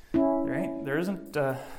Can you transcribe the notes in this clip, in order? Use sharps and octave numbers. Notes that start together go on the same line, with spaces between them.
C#4 E4